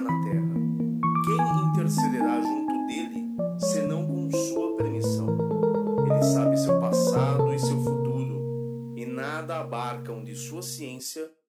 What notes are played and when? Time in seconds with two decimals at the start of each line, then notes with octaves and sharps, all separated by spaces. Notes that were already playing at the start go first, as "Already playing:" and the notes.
Already playing: C4
0.09 E3 B5
0.32 E3
0.56 A#3
0.80 A#3
1.03 E3 C#6
1.15 D6
1.27 E3 D6
1.39 G#5
1.51 D#3
1.74 G#3
1.97 B3 A5
2.21 D#4 G#5
2.45 D#4 A5
2.68 C4 G#5
2.92 A#3
3.16 A#3
3.38 F3 D5
3.62 G#3 C#5
3.87 D#3
4.09 C#4
4.33 E4 C5
4.56 E4 A4
4.80 A2 A#4
5.04 A3 B4
5.28 E3 A#4
5.40 A#4
5.51 G#3 A4
5.63 A#4
5.75 G#3 A#4
5.87 A4
5.98 C#3 A#4
6.10 D#5
6.22 C#4 E5
6.45 C#4 D#5
6.69 F3 C#5
6.92 A#3 C5
7.07 B4
7.16 C3 A#4
7.39 C3 A4
7.63 A#3 A#4
7.86 C3 A#4